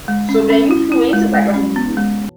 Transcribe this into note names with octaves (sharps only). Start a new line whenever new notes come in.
G#3
C#4
C#4
E4
E4
G#3
G#3
C#4
B3
G#3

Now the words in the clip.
sob a influência da graça divina.